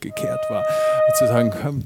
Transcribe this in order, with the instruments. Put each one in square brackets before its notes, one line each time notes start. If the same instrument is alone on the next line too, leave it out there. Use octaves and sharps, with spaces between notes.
[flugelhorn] D#5